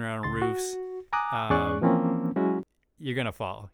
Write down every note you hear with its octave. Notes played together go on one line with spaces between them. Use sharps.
C#2 C6 A6
F#4
G#5 A#5 D6 D#6 F#6
E2 C#4 G#4 D5 C#6 F#6
E3 F3 A#3 C4 C#4
F#3 G#3 C#4 E4 F#4